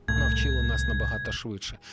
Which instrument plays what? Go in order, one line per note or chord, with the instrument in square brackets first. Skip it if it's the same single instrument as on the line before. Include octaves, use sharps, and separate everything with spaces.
[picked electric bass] C2 A2 [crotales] G#6